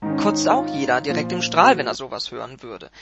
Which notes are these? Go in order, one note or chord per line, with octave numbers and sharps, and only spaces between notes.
G#2 D#3 C#4 D#4
D#4
F4
A#2 F3
F#4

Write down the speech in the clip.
kotzt auch jeder direkt im Strahl, wenn er sowas hören würde.